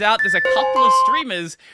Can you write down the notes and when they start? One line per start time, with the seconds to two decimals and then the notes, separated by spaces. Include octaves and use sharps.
0.19 A6
0.45 C5
0.58 G#5
0.76 C6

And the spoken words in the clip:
out there's a couple of streamers